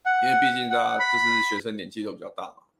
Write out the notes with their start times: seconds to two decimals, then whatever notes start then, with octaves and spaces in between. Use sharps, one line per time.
0.06 F#5
0.70 F#5
0.99 B5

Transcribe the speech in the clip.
因为毕竟大家就是学生年纪都比较大嘛，